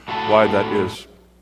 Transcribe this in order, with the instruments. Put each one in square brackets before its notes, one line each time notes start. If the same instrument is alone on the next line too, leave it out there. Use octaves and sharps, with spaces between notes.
[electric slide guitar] A2 F#4 A4 F5 A5